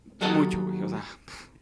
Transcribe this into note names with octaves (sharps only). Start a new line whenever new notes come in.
D#2 F#3 F#4 A4 D#5 A5